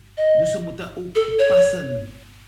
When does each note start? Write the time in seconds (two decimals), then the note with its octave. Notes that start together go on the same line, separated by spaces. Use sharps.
0.17 D#5
1.15 A4
1.39 C#5